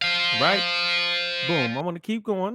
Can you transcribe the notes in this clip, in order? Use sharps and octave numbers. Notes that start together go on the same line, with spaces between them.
C5 F5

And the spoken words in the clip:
Right? Boom. I'm going to keep going.